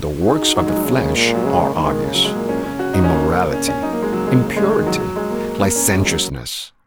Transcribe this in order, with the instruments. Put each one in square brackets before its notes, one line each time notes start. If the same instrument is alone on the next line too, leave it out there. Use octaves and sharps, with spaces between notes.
[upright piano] F#4
[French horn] D#4 [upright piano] G#4
[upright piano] F#4
[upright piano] F#3 [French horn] D#4
[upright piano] G#3
F#3
[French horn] C#3 [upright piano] G#3
[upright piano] G#3
A#3
[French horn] A#2 [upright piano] A#3
[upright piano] G#3
F#3
[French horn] C#3 [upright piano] G#3
[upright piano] A#3
[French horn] D#3 [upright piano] A#3
[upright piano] G#3
A#3
[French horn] C#3
[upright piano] F#3
G#3
[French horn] A#2 [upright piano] A#3
[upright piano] C#4
[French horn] C#3 [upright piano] C#4
[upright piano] F#4
D#4
C#4
A#3
[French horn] C#3
[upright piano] C#4
C#4
[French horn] F#3 [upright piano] D#4
[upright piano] A#3
G#3
[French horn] C#3 [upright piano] F#3
[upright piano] G#3
[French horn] C#3 [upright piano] A#3
[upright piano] G#3
[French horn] D#3 [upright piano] G#3
[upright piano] F#3
F#3
G#3
A#3
A#3
A#4
C#4
A#3
[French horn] G#3
[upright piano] F#3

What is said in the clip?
the works of the flesh are obvious immorality, impurity, licentiousness,